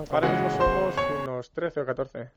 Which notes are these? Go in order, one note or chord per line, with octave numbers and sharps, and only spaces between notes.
C#3 E3 G#3 F#4 F#5
C5 C6
C#5 C#6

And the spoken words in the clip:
Ahora ¿Cuánta mismo gente? somos unos 13 o 14.